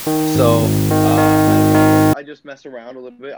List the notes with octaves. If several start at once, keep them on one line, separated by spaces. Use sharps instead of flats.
D#3
G#1
G#1
D#3
D#3
G#1
D#3